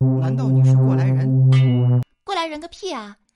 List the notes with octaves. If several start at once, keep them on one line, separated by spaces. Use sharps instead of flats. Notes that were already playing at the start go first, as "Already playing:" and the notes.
C3
B2